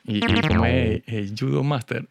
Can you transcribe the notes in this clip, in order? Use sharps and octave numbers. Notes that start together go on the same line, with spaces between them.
A#3
F#2
A#3
D#3
F2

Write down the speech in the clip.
Y, y como es eh, Judo Master.